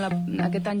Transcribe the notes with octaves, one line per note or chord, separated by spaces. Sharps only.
F3
F3